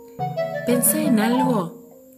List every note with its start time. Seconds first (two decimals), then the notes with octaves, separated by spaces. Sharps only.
0.19 C#3 E3 F#5
0.36 E5
0.53 D5
0.69 E3 G3 C#5
0.86 F#3 A3 D5
1.00 F#3
1.03 E3 G3 E5
1.21 G3 G5
1.31 F#3 B5
1.37 A5
1.44 E3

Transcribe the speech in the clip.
pensá en algo